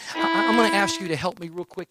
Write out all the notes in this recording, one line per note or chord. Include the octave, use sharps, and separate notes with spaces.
E4